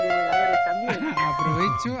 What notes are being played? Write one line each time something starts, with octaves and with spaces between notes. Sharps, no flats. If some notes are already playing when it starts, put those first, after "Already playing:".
Already playing: C#5 E5
F5
F#5
F5
C6
C#6
D6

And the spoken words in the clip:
divulgadores también. aprovecho,